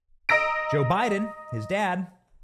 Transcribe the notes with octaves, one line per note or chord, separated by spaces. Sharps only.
D#5 A#5 E6 A#6 D7